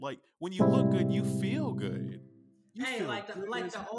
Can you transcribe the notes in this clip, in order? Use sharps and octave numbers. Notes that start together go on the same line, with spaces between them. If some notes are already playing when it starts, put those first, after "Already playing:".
A2 C3 G3 G#3 C4 E4